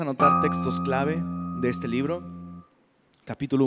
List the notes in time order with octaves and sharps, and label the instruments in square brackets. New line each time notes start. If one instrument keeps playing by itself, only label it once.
[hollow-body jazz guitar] F2 [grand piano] D6 D#6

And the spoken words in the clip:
anotar textos clave de este libro, capítulo